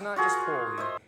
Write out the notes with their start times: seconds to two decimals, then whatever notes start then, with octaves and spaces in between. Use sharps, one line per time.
0.16 F4 F#4 G#4 A#4
0.78 C5 D#5 E5